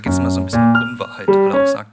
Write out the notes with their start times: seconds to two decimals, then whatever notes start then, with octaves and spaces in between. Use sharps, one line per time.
0.06 F#2
0.53 A#2
0.75 F6
1.28 G3
1.53 C#4